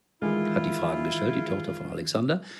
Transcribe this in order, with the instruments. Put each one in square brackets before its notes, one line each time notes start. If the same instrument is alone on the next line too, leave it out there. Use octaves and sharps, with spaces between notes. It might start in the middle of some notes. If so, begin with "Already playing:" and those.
[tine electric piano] D#3 E3 [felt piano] G#3 [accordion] E4 [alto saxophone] F4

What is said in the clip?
hat die Fragen gestellt, die Tochter von Alexander.